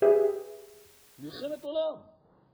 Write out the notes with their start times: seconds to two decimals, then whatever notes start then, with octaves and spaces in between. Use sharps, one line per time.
0.02 G4 G#4 B4 E5